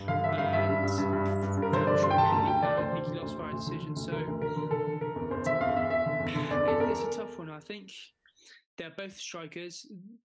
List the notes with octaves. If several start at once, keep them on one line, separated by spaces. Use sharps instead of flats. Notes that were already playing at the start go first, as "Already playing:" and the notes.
Already playing: G2
D3 F5
D3 E5
G2 F5
G2 E5
G2
G2
G2
G2
G2
G2
G2
A#4
D3 C5
D3 D5
G2 C6
G5
D3 A5
A#5
D2 A5
D2 G5
D3 D5
D2 C5
D3
D3
D2
D2
D2
D3
D3
D2
D3 A#4
D2
D3 A#4
D3
D3 A4
D3
D3 A#4
E2
E2 C5
D3 E5
E2 F5
E2 E5
E2 E5
D3
E2
D3
E2 D5
E2 A4
E2 A#4